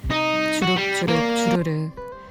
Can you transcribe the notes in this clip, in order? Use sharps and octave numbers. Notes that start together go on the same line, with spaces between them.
D#4
F#4
G3
A#3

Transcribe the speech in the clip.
주룩주룩 주르륵